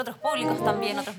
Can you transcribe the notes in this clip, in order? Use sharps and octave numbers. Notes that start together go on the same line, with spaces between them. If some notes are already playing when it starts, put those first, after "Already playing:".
D#5
C3 E3 D#4
G2 D3 G#3 A#3 F4
A#3 G4
C#4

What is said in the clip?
otros públicos también, otros